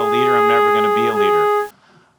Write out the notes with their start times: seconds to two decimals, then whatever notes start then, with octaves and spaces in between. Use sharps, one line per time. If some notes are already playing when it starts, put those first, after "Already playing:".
Already playing: G#4
1.13 G#4